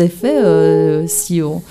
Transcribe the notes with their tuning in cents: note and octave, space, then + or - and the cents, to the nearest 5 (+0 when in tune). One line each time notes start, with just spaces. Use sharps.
G#4 +10